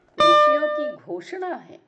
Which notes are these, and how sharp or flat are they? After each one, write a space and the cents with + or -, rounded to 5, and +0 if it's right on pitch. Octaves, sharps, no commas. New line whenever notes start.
D5 +35